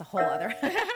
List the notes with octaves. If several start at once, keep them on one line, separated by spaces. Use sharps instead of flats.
D4 A#4 C#5 E5 F#5 E6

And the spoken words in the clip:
a whole other.